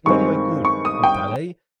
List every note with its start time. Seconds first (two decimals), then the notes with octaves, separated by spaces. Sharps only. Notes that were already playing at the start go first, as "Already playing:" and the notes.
0.06 G2 D#3 G#3 C4 C#6
0.65 C#6
0.85 D#6
1.03 G5